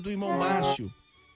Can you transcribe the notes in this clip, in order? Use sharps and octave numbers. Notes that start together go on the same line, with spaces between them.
C#3 F4
F#3 F#4
G4
C#3 G#4